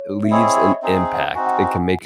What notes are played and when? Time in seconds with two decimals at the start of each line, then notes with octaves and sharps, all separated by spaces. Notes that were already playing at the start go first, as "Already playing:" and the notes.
Already playing: C#5
0.24 E5
0.31 C4 E4 G#4 C#5 D#5
0.57 E5
0.82 C4 D#4 G#4
1.35 C4 D#4 F#4 G#5
1.46 F#5
1.57 G#5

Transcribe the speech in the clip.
leaves an impact and can make